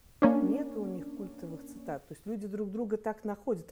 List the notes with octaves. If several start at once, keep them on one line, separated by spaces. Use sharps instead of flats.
A#3 C#4 D4